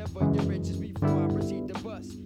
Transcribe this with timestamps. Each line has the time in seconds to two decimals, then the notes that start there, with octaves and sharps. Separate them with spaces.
0.20 F#2 C#3 E3 G#3
1.02 G2 D3 G3 B3 E4